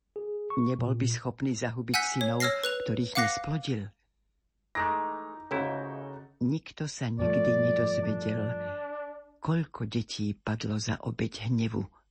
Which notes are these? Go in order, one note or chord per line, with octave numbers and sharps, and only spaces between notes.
G#4
C#6
A#2
F#5 G#5 E6 F#6 G6 B6
C#5
C#5 E6 F6 A#6 C7
B4 F#6 F7
F5 F#5 D6 F#6 A#6 C7
E3 G#3 A3 D#4 D6 A#6
C#2 G#2 C#3 A3 E4 F#4 G5
G2 F3 A3 D5
D4